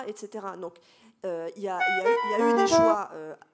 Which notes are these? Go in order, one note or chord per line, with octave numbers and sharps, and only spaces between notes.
F#5
A#4
B5
A#3
G4
E4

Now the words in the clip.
etc. Donc il y a, y a il y a eu des choix euh,